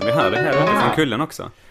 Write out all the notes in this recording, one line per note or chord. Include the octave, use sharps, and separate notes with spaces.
D5
F#4
F#4
C#5
G#3
B3